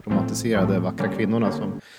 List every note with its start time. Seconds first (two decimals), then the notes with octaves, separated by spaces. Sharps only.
0.09 A#1 A2 F3 A3 C4
0.54 A#1 A2 F3 A3 C4
0.99 D3 G3 A#3 C#4
1.44 D3 G3 A#3 C#4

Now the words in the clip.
romantiserade vackra kvinnorna som,